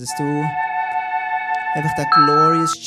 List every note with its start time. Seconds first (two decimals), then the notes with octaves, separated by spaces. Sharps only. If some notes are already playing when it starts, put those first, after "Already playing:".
0.08 F#5 A5
2.12 E6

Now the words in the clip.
dass du einfach der glorious